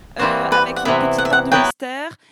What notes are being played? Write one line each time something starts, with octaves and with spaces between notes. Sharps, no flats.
E3 G3 C4 F#4 C5
B4
F#5
C3 E3 B3 E4 E5
F#5
E5
F#5
F#3 B3 E4 B4 G5